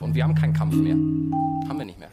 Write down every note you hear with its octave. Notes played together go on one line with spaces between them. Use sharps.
F#2 D#3
C#4 D#4
G5